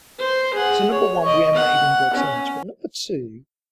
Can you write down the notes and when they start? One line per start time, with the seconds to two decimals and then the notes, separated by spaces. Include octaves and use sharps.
0.19 C5
0.53 G#4 F#5
0.91 C#5
1.23 D#5 C#6
1.55 F#5
2.13 C#4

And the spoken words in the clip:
So, number one, we are made in God's image. But number two,